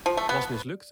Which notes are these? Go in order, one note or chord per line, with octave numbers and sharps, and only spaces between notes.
F3
A3
B3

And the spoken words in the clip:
was mislukt.